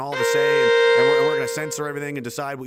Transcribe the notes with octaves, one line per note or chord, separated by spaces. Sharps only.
A#4 C5